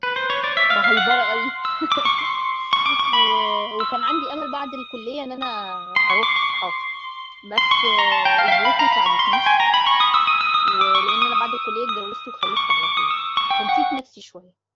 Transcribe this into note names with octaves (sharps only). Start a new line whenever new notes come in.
B4
C5
C#5
D5
E5
F5
F5
F#5
C6
E6
D6
C#6
C6
C#6
D6
C#6
B5
C6
E6
D#6
D#6
C6
C#6
D6
C#6
C6
C6
C#6
C6
A#5
A5
G5
F5
E5
F5
B5
A#5
B5
C#6
C6
G5
G#5
A#5
B5
C#6
D#6
E6
D#6
E6
D#6
E6
D6
C#6
D#6
D#6
E6
D#6
D6
C#6
C#6
D6
D#6
E6
C#6
G5
F#5